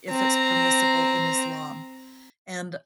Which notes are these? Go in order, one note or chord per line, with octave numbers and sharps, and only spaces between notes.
C4 A#5